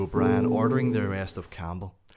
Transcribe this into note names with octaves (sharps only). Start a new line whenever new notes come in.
A#2 E3 B3 D4 G#4 A4